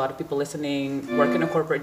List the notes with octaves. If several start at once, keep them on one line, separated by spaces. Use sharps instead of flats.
B3 F4 D5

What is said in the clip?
lot of people listening work in a corporate